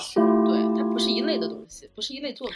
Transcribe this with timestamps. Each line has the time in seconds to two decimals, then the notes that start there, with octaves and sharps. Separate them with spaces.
0.16 A3 E4 F4 G4